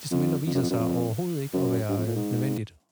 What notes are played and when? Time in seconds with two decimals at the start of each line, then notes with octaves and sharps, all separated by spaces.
0.11 F2
0.47 F2
0.55 F#2
0.62 F2
0.70 F#2
0.79 F2
1.53 F#2
1.89 G2
1.98 F2
2.07 A#2
2.16 G#2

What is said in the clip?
desto mindre viser sig overhovedet ikke at være øh, nødvendigt.